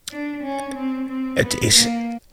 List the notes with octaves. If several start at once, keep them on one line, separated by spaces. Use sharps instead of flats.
D4
C#4
C4
C4
B3
A#3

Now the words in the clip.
Het is